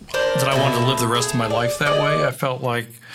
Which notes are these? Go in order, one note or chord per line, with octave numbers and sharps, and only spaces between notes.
D4 A#4 C5
B2 A3 A#3 E5
A3 G#4
D5
G#4 D5 D#5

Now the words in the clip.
that I wanted to live the rest of my life that way. I felt like